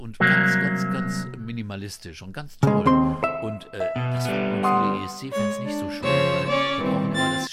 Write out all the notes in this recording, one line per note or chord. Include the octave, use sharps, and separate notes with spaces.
C2 F#3 A#3
C#3 G#3
D#2 C4 C6
E5
E5
B2
G3 B3
F#5 C6 D#6
G#3 C#5
D4
C#3 F3 C5 C#5 E6
C#4 C#5 D5
D#3 E3 G3 C4
C4 F4 A6